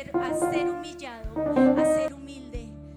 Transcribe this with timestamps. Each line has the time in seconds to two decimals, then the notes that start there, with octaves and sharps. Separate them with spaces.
0.14 F4
0.28 D#4
0.42 F4
0.55 F4
1.36 D#4
1.46 D4
1.56 C4
1.66 D4
1.77 D#4